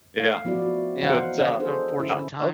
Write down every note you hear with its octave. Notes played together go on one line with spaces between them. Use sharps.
A3 F5
F3 B3 E4 F#4 D5
F#4
E3 B3 D#4 C5 F5 F#5
D4 D#4 G#4 A4 C5
D3 C#4 E4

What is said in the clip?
Yeah. Yeah, but, uh, unfortunate time.